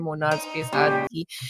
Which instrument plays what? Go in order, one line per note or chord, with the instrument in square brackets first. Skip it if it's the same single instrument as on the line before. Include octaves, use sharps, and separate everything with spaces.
[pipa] D#4
[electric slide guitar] A#2 C#3 [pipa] G3 [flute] G4